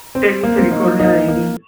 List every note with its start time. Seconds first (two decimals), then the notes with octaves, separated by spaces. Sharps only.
0.15 C4
0.44 A#3
0.58 C4
0.71 A#3 D#4
1.00 A#3 D#4
1.28 A#3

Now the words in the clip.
ten misericordia de mí